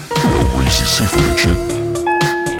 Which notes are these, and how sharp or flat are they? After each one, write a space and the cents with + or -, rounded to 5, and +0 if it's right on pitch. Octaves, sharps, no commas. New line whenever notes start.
A#4 +25
F4 -10
G#5 +45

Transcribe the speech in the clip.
You know Reese's seafood and shit.